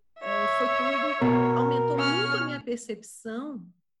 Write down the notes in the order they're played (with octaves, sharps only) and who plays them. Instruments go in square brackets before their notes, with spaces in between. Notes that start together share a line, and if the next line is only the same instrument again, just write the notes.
[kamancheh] C#5 E5
[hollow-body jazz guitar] B2 [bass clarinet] A#4
[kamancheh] C#4 F6